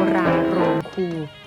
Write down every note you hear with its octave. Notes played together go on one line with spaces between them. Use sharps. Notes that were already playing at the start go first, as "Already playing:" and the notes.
Already playing: A2 G3 E4
E2 E3 C4 E4
A2 A3 C4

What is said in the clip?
ราโรงครู